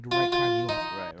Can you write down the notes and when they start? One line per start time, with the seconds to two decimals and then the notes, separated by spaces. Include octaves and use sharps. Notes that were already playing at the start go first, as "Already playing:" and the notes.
0.11 F4
0.32 F4
0.69 D#4